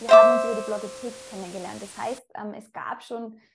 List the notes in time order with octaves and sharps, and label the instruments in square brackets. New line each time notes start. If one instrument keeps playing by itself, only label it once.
[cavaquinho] C5 E5 D6